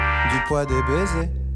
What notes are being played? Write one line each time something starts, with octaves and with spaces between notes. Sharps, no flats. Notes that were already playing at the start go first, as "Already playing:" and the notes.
Already playing: G3 A#3 D4 G4
A#5
A#3 D4 F4 C6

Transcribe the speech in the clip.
du poids des baisers.